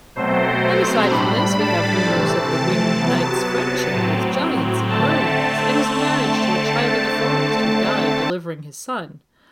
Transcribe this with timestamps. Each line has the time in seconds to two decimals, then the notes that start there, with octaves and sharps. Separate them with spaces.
0.16 B2 F#3 A3 C4 C5
1.10 A2 G3 D4 B5
1.58 A5
2.05 C3 E3 A3 C4
2.52 A5
2.99 C3 F#3 B3
3.93 A2 F#3 C4
4.88 D3 A3 C4 A5